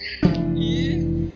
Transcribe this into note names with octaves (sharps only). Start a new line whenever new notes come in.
F1 E3 D4